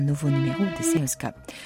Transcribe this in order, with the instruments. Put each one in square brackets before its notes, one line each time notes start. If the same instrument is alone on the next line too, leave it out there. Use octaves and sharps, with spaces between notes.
[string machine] E4